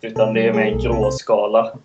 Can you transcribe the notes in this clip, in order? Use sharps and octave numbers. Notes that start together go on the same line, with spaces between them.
B2 A4
G3
A#3 G#4
B1
C3 A4
C5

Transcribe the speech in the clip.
utan det är med en gråskala.